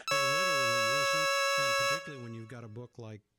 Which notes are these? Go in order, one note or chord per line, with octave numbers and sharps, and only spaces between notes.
C#5 E6